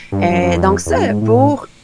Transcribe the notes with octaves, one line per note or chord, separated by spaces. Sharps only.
G2
F#2
F#2
F2
E2
G2
G#2
A2